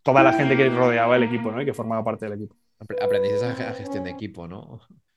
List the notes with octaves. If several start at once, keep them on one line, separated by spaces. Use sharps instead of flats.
E4 G5
A#3
B4
C4
C#4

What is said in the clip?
toda la gente que rodeaba el equipo, ¿no? Y que formaba parte del equipo. Aprendiste a gestión de equipo, ¿no?